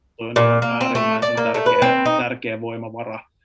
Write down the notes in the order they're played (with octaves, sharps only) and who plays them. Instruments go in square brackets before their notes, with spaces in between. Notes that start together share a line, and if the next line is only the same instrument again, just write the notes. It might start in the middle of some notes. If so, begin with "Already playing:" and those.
[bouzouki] A#2
A#3
C4
A3
D5
A#3
A3
B4
C4
D#4